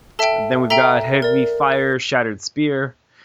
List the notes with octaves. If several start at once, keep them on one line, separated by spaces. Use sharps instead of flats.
A4 E5 G5 A5
A4 E5 G5 A#5
A#4 D5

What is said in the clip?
Then we've got Heavy Fire, Shattered Spear.